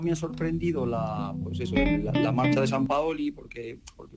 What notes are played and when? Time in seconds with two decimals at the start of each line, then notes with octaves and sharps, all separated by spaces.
0.08 D#3
0.30 B3
0.53 F#2
0.75 F#3
0.97 D#3
1.19 B3
1.41 F#2
1.64 F#3
1.76 C#4
1.86 E3 D4
2.07 C3
2.15 D4
2.30 C3
2.44 D4
2.52 A3